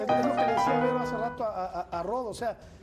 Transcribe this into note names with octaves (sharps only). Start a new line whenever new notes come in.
B2 B3 D#5 G5
D5 F5
D#5 G5
F5 G#5
G5 B5
D#3 B3 F5 G#5
B4